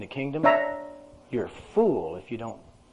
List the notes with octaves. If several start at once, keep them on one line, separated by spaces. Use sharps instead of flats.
D4 C#5 E5 A#5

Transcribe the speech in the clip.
the kingdom, you're a fool if you don't